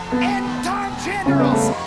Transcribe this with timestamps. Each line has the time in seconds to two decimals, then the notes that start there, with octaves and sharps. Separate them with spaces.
0.12 B3
1.26 C#3 C#4
1.39 B3 B4
1.52 A3 A4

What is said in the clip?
end time generals